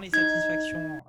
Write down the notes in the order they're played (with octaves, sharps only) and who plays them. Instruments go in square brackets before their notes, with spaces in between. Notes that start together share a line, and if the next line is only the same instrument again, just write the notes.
[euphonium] D#4 [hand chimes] G#6